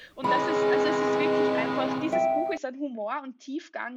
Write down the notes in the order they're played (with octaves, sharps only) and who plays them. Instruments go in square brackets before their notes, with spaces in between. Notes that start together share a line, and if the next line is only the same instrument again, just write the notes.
[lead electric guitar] C3 C#4 [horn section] E3 G#3 [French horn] G#4 [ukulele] B5
[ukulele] E5 G5